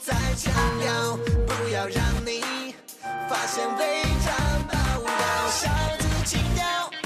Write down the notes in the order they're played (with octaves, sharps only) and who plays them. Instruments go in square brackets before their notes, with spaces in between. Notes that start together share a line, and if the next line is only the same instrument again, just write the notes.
[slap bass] A#2 D#3 [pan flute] A#4 [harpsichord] G#5 B5 C#6
[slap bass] G#2 A3
[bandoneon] D2 A#2 G5
C4 G4
D#4
B4 D#5 A5 A#5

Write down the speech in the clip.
再强调，不要让你发现违章报道，小子轻佻，